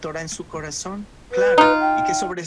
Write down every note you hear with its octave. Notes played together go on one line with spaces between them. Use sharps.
B4
D#4 F4
G5